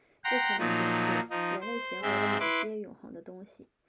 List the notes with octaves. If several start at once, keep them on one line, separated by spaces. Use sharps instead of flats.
F#5 G5 A#5 C6
A#2 F3 F#3 D#4
F3 D#4
C5
G#2 G#3 C4 E5 C6
E4 B4 C6 D6